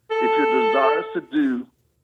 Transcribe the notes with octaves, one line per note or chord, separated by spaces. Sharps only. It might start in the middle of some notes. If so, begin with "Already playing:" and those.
A4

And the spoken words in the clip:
if you're desirous to do